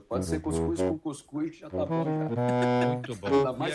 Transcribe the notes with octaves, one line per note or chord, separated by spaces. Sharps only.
F#2
E2
E2
F#2
F#2
E3
D#3
A#2
B2
C#3